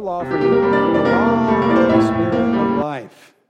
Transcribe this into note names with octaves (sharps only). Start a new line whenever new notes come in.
C3
G4
A#3 G4
A#3 A#4
G3 C4 C5
D4 D5
E3
D4 D5
C3 A#3 A#4
A#3
G3 A3 A4
A#3 A#4
E3 D5
C4 C5
A2 E4 E5
A2
A#3
G3